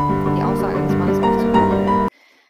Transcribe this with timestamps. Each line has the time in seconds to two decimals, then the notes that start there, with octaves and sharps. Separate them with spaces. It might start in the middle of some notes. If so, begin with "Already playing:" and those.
Already playing: D3 B5
0.09 G2
0.26 D3
0.42 A#3
0.58 G3
0.74 D3
0.89 G2
1.07 G3
1.22 A#3 A#5
1.38 A#3
1.54 G2 A#5
1.71 G3
1.86 A#3 B5